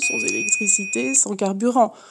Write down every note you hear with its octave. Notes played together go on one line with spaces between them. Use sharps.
D#7